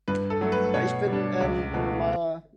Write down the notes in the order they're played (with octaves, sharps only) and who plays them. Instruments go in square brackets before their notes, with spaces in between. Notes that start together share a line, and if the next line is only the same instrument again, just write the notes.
[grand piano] G2 B4
A4
F#3 A3
B4
B2 C#5
G3 D4
C#2
B2 A3